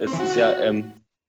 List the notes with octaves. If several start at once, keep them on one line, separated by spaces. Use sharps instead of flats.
C4
E3
F#4